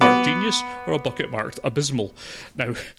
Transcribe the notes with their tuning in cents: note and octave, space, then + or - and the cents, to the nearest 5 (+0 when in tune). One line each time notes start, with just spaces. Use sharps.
B3 +0 D6 -15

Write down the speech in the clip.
marked genius or a bucket marked abysmal. Now,